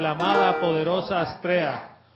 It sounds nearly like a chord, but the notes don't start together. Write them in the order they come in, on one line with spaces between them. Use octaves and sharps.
F4 D#4 G4 A#4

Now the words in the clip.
la amada poderosa Astrea.